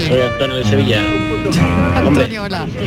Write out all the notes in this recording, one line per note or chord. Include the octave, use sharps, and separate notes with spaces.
D5
G#2
D#4
F2